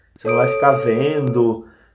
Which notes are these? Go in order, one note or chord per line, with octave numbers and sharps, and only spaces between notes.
A4 C#5 D#6 D7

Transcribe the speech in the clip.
você não vai ficar vendo